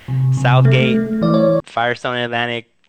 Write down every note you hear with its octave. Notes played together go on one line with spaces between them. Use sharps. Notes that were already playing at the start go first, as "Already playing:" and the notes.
C3
C3
A3
A3
E3 D5
C#5